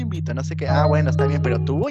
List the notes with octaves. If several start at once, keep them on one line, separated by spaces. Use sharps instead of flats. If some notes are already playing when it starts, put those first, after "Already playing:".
Already playing: F#2 D#3
F#2 D#3 D#5
D5
D#5
G#4
F#4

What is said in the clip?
invito, no sé qué. Ah, bueno, está bien, pero tú